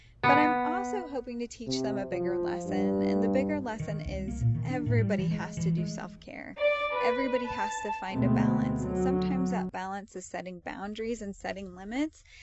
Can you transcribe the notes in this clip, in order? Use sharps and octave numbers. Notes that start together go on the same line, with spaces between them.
B3
C3
F3
G2
D#3
C2
A#3
A#2
D#3
D4
A2
G3
E3
G#3
E3
G#3
D5
B4
A5
D2 B2 G#3 A3 B3 C4
D3 F#3